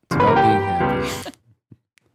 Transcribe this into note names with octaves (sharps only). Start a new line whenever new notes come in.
F#1 E2 C#3
B4 B5
A#4 A#5
G4 G5
C#2 C#3 G3 B3